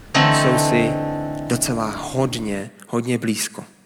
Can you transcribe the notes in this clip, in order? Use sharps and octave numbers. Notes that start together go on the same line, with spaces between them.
D3 E3 A3 C4 D#4